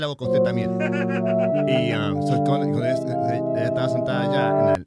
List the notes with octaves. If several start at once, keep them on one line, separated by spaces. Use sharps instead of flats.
A#2 F#3 C5
E5
D3 G3
F5
C3 E3 G#3 E5
F5
E5
D3 G3
E5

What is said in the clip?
la boca usted también. Y um, so cuando, cuando yo- ella estaba sentada allá en, el-